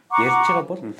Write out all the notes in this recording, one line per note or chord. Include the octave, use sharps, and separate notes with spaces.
F#5 A#5 C#6 D6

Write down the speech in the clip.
ярьж байгаа бол